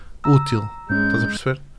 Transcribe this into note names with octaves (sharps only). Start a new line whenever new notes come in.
A#5 E6
G#2 G#3 C#4 G6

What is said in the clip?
útil, estás a perceber?